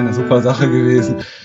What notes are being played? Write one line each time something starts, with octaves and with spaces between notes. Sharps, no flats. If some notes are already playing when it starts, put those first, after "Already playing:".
Already playing: B2
A3
E3
G3